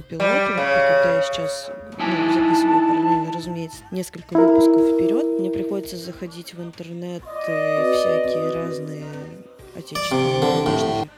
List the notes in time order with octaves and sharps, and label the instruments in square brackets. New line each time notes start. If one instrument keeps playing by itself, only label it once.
[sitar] G3
C#3
[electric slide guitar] D#4 E4 G#5 [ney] A5
[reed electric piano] E4 A#4
[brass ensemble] D5 D#5
[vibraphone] C4 F#4 B4
[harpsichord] D5
C3
D3
A2